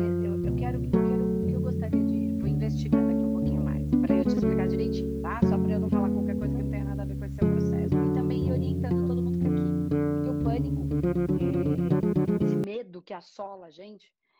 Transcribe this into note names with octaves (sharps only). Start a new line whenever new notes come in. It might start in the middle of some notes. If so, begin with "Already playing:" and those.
Already playing: F#2 F3
C#2 B2
F#3 A3
F2 D3
A3 C#4
D2 D3
A3 C#4
D2 D3
B3 D4
A3 C#4
G#3 B3
B3
C#2 C#3 F#3 A3
F2 C#3 F#3 A3
G#3 B3
C#2 C#3
F2 C#3 F3 G#3
D3 F#3
F2 C#3
F3
F2 D3
D3
D2 C#3
D3
F3
F3
D3 F#3
F2 C#3 F3
F3
D3
F3
D3 F#3
F3 G#3
D3 F#3
F3 G#3
D3 F3 G#3